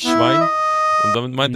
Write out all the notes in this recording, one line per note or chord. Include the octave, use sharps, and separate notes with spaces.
B3 E4
E5
D#5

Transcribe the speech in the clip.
Schwein. Und damit meint mhm.